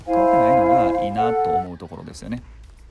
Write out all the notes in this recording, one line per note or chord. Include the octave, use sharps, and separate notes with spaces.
E4 C5 F5 G#5
A4 F#5